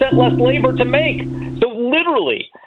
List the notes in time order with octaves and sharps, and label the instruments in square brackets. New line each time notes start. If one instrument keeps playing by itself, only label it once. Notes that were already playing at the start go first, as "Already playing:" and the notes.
[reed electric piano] C3 C4 D4 E4 F4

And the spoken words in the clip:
less labor to make. So, literally,